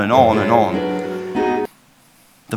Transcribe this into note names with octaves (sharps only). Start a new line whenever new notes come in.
F#2 A2 C#3 A4 C5
E4 F4 G#4 C5 C#5
F#3 D4 A#4 B4
F#4
B3 D#4 F#4 G#4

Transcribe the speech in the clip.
and on and on. The